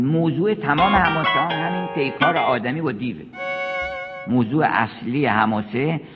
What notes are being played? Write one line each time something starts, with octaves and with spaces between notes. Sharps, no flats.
C4 F4 C#5
G4 A#4
C#5 E5 F#5 B5 C#6
G#4 A#4 C#5 G5 G#5
D3 C4 A#4 D6 F#6
G#4 A#4 D5 E5 F5
C#5 F#5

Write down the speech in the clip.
موضوع تمام حماسه ها همین پیکار آدمی با دیوه. موضوع اصلی حماسه